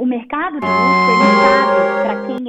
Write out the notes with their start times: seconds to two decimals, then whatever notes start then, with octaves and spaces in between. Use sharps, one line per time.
0.62 F#2 F#3 C6
1.20 G#3 G4 A#4 C5 C#5 G5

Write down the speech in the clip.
o mercado de luxo, ele sabe para quem